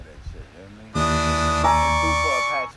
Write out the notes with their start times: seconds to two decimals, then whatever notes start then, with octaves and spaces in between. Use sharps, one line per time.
0.95 D#2 E3 D4 D#6
1.64 D5 G#5 A#5 C#6 E6